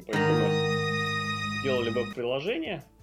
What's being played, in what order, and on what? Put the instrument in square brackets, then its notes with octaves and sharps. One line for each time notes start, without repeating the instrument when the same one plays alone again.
[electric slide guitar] G#2 [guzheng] D#3 A#5 [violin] D#6 A#6